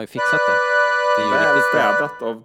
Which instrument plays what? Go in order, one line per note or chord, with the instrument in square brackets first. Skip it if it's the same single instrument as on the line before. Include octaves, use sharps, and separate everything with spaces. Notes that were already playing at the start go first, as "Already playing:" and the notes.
[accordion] B4 D5 F#6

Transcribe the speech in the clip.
ju fixat det. Det Väl riktigt bra. städat av